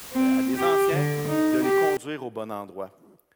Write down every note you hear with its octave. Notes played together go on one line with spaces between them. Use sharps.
C4
G4
D3
D#4
G4